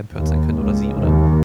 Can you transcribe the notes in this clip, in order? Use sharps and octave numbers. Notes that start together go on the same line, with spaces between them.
D#2
C#2
D#2